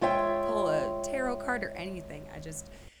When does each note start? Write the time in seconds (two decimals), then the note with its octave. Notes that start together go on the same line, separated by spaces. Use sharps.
0.01 G#3 F4 C#5 E5 G5